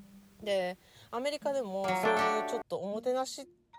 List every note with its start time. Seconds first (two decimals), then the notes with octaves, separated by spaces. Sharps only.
1.84 F#3 A#3
2.03 A3 D4 G5
2.17 F#4 G4 A4